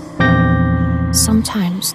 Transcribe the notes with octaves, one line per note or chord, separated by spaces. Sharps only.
A#1 E2 C4 D6 G6 A#6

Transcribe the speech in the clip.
Sometimes,